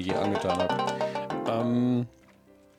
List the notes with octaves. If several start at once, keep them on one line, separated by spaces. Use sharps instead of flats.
D#3 A3 A#3 D#4 G4
G3
A3
A#3
C4
D#4
C3 G3 A#3 D4
C4
D4
D#4
D4
D#3 G3 A3 C4 F4
F3
D#3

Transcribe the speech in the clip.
je angetan habe. Ähm,